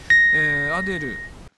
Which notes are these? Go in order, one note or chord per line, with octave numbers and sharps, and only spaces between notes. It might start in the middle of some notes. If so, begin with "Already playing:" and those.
A#6